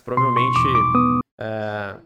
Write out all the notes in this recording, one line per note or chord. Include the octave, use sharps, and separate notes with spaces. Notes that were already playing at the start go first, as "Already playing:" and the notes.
B2 C6
C#6
E2 D6
D6
B3 D#6